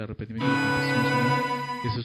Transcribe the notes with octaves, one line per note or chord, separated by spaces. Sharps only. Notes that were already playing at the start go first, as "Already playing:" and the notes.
C#3 B3 C#4 D#4 B4 B5